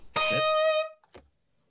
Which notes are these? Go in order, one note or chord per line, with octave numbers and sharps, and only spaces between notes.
D#5